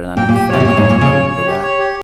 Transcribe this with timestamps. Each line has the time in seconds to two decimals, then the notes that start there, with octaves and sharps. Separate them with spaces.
0.17 A#2 G5
0.29 A#2
0.33 G4
0.49 C3 C#5
0.60 C3
0.65 A#2 C#5
0.77 G#2
0.81 C#5
0.90 A#2
0.98 C#3 C#5
1.14 C#5
1.30 C#5
1.46 G4
1.62 C#5
1.79 G4